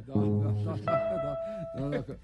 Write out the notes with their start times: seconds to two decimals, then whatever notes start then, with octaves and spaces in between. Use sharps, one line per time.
0.15 G#2
0.88 E5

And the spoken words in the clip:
No, no, no, no, no, no, no,